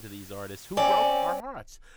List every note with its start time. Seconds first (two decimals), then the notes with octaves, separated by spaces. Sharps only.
0.77 C4 C#4 D5